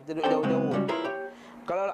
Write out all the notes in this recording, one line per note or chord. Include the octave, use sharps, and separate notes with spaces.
C4 D4 E4 A4 C5 G5
C#3 F#3 G#3 B3 C4
C#2 F#2 G3 C#4 F#4
E4 F4 G#4 A#4 B4 C#5
G4 C#5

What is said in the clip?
Kita duduk jauh-jauh. Kalau